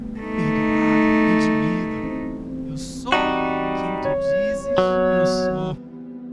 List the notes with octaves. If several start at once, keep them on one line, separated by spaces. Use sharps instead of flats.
A3 D#4
G3 D#4 F#4
C#5
F#3